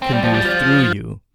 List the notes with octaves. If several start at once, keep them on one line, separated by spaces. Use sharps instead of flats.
C4
G3
F3
G3
F3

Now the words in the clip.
can do through you.